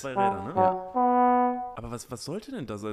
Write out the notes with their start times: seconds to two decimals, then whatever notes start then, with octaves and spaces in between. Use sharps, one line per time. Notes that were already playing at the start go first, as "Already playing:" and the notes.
0.16 G3
0.56 F#3
0.96 B3